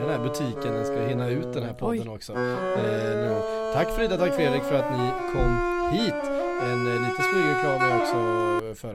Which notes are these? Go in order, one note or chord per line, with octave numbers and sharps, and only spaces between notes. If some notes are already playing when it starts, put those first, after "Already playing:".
Already playing: D3
C#3
B2
B2
F#3
G#3
G#3
A3
C#4
B3
C#4
D4
F#4
F4
D4
C#4
F4
F#4
F#4
F#4
F4
D4
F4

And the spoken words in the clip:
den här butiken. Den ska hinna ut den här podden Oj. också. Eh, någon gång. Tack Frida, tack Fredrik för att ni kom hit. En eh, lite smygreklam är också för